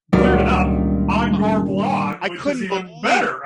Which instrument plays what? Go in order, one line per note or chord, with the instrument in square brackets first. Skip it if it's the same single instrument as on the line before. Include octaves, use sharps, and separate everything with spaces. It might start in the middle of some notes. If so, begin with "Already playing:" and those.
[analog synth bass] C#2 [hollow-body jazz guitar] G2 A#2 D#3 [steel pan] F#3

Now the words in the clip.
cleared it up on your blog, I which is even believe- better.